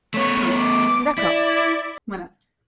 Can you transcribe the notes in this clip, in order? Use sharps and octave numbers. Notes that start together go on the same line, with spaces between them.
A3 B3 C#5
D6
E4 D5